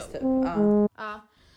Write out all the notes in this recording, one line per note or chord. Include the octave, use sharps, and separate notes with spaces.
C4
G#3